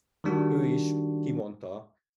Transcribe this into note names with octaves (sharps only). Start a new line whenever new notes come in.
D#3 G3 D4 F#4